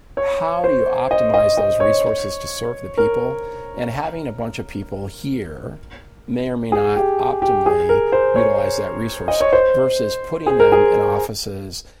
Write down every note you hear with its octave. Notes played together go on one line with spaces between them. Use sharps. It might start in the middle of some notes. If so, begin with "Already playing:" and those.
C#5
C5
D#5
D#5
D#5
C#5
A#4
G#4
G4
G4
G#4
A#4
C5
C#5
D#5
C#5
C5
G#4
A#4
G#4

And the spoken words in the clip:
How do you optimize those resources to serve the people? And having a bunch of people here may or may not optimally utilize that resource versus putting them in offices